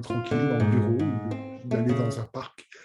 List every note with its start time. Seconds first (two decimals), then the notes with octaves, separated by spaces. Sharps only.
0.10 F4
0.31 D3
0.60 G#2
0.99 G#2
1.31 C4
1.71 A3
1.89 C#3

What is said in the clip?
tranquille, dans le bureau, ou d'aller dans un parc,